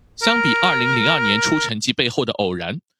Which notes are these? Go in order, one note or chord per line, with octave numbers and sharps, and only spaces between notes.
A#4